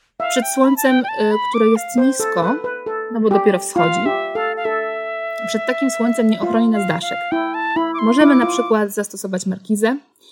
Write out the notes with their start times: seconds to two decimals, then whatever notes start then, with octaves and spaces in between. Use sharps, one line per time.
0.20 E5 F5
0.42 G5
0.65 B5
0.77 A5
0.87 G5
1.04 G5
1.09 A5
1.31 B5
1.54 D6
1.76 F5
1.98 C5
2.20 A4
2.42 B4
2.64 B4
2.86 A4
3.31 G4
3.76 F4 F5
4.06 G4 E5
4.35 A4 F5
4.57 F5
4.65 A4 E5
6.43 F4
6.73 F5
7.02 F5
7.31 E4 G5
7.54 A5
7.76 E4 B5
7.94 D6
7.99 C6
8.21 E4 D6
8.43 F4